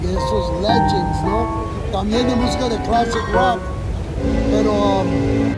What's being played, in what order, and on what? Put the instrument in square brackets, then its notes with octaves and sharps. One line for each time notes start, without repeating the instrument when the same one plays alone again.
[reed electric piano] C2 C5 A#5
G2 D#3 G5 A5 A#5
E4 A5 C#6
[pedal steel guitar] C#3 C4 F#4 [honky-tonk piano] E4 B4
[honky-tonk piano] D4 F#5 B5
A2 A#3 G6
C6 C#6 A#6
[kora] F#3 [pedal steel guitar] F#6
[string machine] A2 A3 C#4 G4 B4 C5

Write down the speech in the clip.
esos legends, ¿no? También de música de classic rock, pero um,